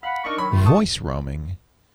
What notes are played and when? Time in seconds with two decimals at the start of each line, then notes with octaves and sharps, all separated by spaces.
0.03 F5 F#5 B5
0.25 D4 D#4 A#4 C#6
0.38 D#3 F#3 B5 C#6
0.50 D#3 A3 F4
0.66 A5 C#6 D#6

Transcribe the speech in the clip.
Voice roaming?